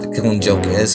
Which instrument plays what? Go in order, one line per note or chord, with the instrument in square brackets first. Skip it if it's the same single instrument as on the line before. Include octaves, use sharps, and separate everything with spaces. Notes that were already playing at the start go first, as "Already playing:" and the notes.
Already playing: [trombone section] B2 G#3 D4
[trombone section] C#2 C#3 E3 B3 [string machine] F#2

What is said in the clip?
The Killing Joke is,